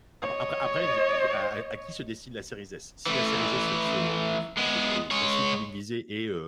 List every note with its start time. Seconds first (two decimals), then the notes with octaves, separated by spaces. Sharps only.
0.22 C#5 D#5
3.07 E3 A3
4.57 G#3 B3
5.11 G#3 C#5